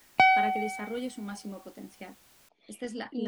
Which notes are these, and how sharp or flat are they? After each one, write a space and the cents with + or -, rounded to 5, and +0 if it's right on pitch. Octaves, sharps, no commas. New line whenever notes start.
F#5 +40